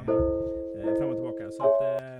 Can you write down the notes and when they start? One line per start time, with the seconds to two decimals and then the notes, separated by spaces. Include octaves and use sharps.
0.08 E4 A4 C5 D#5
0.84 E4 A4 C5 D#5
1.60 G#4 C#5 E5 G#5 C6